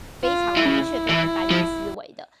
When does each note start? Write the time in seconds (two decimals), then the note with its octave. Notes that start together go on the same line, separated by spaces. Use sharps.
0.23 F4
0.57 E3
0.66 C#3 E4
1.09 E3
1.51 F3